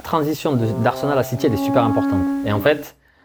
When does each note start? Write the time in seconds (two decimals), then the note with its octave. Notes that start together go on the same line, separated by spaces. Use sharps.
0.51 C3
1.34 C#4